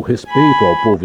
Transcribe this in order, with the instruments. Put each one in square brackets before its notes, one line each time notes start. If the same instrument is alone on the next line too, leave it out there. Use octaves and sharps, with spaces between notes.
[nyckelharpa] G#5 B5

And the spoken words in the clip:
respeito ao povo